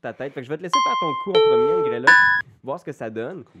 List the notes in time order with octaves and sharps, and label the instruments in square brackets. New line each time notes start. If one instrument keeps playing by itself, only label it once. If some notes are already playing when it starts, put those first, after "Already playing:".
[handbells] C6
A4
[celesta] B5 F#6 A6 [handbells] G#6